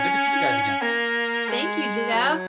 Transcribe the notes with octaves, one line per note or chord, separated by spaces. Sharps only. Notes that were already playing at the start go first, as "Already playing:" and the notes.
Already playing: C#4
A#3
G#3
F#3